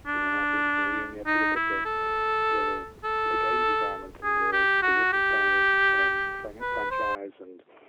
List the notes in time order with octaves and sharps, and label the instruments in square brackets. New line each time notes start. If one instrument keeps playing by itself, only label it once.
[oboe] D4
D#4
E4
A4
A4
G#4
G4
F#4
G4
B4
C5